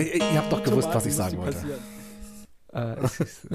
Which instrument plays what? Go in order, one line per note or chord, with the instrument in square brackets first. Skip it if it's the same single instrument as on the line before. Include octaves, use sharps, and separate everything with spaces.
[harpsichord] G#3 A#4